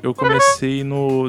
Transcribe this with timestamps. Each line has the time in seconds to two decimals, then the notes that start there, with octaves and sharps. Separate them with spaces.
0.19 C5
0.24 B4
0.29 A4
0.34 B4
0.39 C#5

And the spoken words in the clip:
eu comecei no